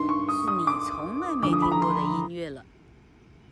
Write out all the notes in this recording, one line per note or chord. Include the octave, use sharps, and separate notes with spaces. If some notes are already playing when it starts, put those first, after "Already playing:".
Already playing: G2 D#3 C6
C#6
D#6
D#6
D6
D2 D3 F3 D6
D#6
B5
A#5
C6